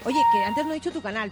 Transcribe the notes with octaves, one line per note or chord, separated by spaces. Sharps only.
A#5